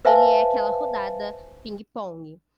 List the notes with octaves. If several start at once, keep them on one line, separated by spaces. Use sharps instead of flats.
B4 C5 E5 F5 G#5 A5